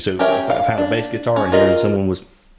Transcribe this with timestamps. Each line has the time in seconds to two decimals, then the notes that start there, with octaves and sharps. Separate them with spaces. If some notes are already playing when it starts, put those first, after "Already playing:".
0.19 C#4 G4 A#4 C#5 E5
0.50 F5
0.78 D4
1.36 C#4
1.52 F4 G#4 A#4 D#5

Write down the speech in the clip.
So if, if I had a bass guitar in here and someone was